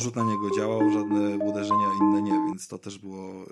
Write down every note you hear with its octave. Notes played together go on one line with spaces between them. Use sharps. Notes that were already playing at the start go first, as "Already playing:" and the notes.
C6
G4
D#4
D#4
D#5
C6
D#4
D#4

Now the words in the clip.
rzut na niego działał, żadne uderzenia inne nie, więc to też było...